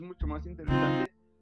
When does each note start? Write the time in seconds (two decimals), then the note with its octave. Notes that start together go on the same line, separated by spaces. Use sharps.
0.21 D2
0.68 C#3 F#3 C4 D#4 F4